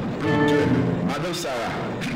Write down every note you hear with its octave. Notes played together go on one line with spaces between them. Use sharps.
G2 A#2 D#3 D4 A4
F2 B2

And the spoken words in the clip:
planteur, madame Sarah,